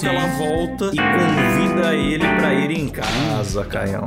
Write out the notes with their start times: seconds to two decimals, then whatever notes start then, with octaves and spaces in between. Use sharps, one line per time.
0.05 C4
0.98 G#2 D3 A#3 C4 F#4
1.37 G3 B3 E4 F4
2.20 F#3 A3 D4 G4